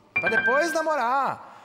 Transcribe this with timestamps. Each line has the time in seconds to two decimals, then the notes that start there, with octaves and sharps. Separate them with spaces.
0.16 D7
0.27 G6
0.37 G6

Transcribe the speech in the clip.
para depois namorar.